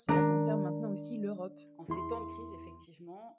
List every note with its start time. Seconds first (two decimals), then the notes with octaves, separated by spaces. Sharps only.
0.09 D#3 G#3 C#4 D4 A#4
1.88 E2 E4 C6